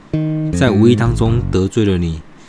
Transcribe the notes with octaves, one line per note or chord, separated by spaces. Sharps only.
D#3
F2
G#2
G#1
F#1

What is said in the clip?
在无意当中得罪了你，